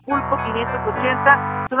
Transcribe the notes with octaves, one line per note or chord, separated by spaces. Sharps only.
E2 B2 F#3 F#5 G#5
F#5 G#5
C5 D5
G2 D3 G3 B3 B4 C#5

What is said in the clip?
pulpo 580, son